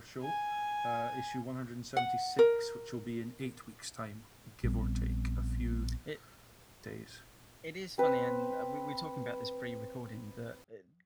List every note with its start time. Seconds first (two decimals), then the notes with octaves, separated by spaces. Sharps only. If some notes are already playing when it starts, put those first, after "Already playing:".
0.23 G#5
1.97 F#5
2.39 A#4
4.63 A#1 G3 B3 C4
7.98 C4 B4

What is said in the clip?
show. Uh, issue 176, which will be in eight weeks' time, give or take a few it, days. It is funny, and we, we were talking about this pre-recording that